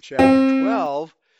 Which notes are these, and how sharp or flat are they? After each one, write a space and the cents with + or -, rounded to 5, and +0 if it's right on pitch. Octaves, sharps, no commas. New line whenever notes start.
C4 +30